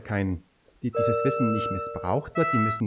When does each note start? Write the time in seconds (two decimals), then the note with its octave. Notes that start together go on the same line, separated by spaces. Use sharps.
0.95 A#4 D5 E6
2.36 E5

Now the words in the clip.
kein die, dieses Wissen nicht missbraucht wird. Die müssen